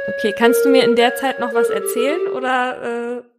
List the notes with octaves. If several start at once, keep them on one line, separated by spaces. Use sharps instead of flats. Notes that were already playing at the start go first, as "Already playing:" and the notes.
Already playing: C#5
A#4
C#5
C#5
A#4
A4
G4
A4
G4